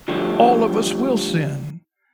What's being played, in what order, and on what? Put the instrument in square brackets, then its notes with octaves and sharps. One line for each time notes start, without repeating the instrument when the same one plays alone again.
[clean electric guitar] D3 F3 G3 A3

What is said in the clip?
All of us will sin.